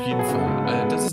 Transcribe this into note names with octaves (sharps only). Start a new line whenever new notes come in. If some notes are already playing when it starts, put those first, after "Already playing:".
Already playing: B3
F#3 A4
G#4
C#3 F#4
A4
G#2
B3
G#3